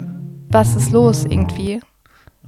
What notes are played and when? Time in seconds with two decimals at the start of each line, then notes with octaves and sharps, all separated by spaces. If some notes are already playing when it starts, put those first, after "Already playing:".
Already playing: C#3 F3
0.50 G#2
0.64 A#2
0.77 C3
0.89 C#3
1.02 C3 D#3
1.31 F2